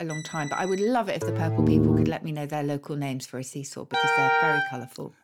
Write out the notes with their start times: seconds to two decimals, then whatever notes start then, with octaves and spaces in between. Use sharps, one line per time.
0.10 B6
1.21 A2
1.58 D#2
3.94 A#4 G5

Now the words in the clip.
a long time. But I would love it if the purple people could let me know their local names for a seesaw because they're very colourful.